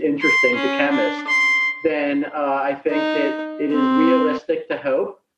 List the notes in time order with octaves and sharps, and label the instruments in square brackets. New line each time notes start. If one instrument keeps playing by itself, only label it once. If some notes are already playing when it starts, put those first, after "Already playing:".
[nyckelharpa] C6
C#4
D4
C6
D#4
C4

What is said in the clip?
interesting to chemists then uh, i think that it is realistic to hope